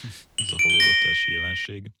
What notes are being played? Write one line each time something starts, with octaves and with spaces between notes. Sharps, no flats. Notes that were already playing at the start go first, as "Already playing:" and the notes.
F#7
F#7
D7
G7
A#6